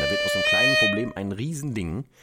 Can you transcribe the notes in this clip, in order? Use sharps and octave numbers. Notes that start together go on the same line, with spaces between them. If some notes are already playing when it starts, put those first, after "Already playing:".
Already playing: D5
D#5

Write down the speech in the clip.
Da wird aus einem kleinen Problem ein Riesending,